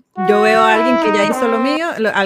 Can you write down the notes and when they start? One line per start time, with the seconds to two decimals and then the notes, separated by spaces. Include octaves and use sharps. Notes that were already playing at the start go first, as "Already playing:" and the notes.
0.18 F#4
0.74 E4
1.02 D#4
1.32 C4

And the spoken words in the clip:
yo veo a alguien que ya hizo lo mío,